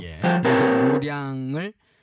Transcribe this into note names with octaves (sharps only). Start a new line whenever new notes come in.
F3 G3 A3 G4 C5
C4 G4 A#4 B4 C#5 A5